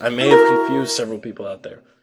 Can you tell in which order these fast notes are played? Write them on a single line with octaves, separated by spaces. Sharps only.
E4 F#4 A#4